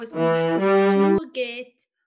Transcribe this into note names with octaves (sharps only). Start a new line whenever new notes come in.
E3
G3